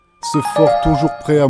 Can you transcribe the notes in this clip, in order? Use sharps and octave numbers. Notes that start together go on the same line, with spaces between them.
A#5
D#6
G#5
D5
F5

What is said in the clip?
ce fort toujours prêt à